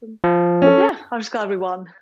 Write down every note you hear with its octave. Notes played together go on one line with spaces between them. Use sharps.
F3
C#4 A4